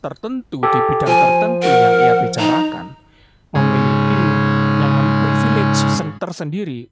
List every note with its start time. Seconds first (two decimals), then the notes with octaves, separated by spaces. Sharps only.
0.63 G4 A4
1.07 F3 G#5
1.63 A#4 F#5
2.39 D#4 A#5
3.55 G#2 C#3